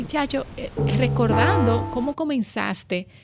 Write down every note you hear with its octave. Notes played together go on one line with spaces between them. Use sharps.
C#2 A#4
G2 E4 A5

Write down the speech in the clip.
Y Chacho, eh, recordando cómo comenzaste